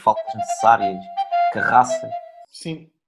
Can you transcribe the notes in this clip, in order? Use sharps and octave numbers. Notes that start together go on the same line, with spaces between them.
E5
G5
F5
F5
G5
F5
G5
F5
E5
F5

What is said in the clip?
faltas necessárias, carraça. Sim,